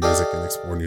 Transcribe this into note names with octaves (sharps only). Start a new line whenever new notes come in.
G4 A4 D5 D#5 F5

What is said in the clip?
music and explore new